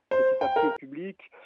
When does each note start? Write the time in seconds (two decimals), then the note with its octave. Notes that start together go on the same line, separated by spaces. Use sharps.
0.11 C5
0.41 G5
0.56 A#4